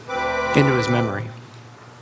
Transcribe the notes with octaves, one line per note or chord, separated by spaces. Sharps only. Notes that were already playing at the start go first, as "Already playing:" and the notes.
D2 C4 B4 D6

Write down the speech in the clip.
into his memory.